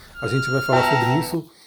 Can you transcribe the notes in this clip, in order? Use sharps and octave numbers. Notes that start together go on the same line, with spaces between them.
F6
B3 E5 G5 A5 A#5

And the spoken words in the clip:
a gente vai falar sobre isso